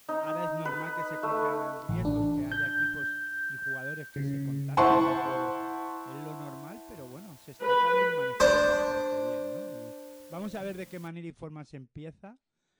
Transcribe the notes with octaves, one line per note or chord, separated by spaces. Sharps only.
D#4
B4
A3
A1
D4
G6
C#3
E4 C5 F#5 A5 C6 C#6
B4
D4 C5